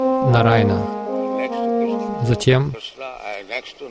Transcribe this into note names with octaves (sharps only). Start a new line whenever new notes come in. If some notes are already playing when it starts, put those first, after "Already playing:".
Already playing: C4
A#3
G#3
C4
A#3
G#3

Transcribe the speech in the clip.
Нарайна. Затем